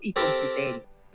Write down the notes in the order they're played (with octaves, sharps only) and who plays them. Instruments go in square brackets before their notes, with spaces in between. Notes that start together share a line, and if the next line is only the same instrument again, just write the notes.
[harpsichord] C4 G4 A4 A#4